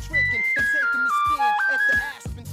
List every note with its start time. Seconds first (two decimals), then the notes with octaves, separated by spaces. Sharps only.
0.14 B6
0.34 C7
0.56 G#6
0.83 F6
1.10 D6
1.39 G#5
1.59 G6
1.80 G#6